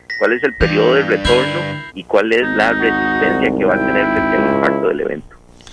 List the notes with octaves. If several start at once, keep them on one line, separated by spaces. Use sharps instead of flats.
A#6 B6
G2 E3 G6 F7
D3 E4 A#4 G6 C7
G#1 D#4
F#4
C2
E4 G5
C#2